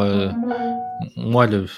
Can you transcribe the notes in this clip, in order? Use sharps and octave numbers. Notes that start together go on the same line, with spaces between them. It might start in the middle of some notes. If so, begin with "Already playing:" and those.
Already playing: F5
G#3
A#3
B3
A#3 F#5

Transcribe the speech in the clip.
Euh, moi,